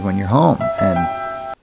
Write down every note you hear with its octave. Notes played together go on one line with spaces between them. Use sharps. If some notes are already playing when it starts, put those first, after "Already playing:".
Already playing: G5
E5
E5
G5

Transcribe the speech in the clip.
when you're home? And